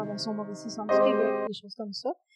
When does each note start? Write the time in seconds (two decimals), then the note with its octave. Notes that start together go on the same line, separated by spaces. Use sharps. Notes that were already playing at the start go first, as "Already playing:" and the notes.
Already playing: C3 D#3
0.89 G#3 C4 G4 C5 D#5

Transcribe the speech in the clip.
avoir son Mauricie Centre du Québec, des choses comme ça.